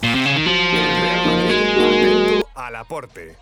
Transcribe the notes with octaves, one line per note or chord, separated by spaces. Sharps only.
A#2
C3
C#3
D#3
F3 F#3
A#3 D#4 F#4
F#3
A#3 D#4 F#4
F#3 G#3
A#3 D#4 F#4
F#3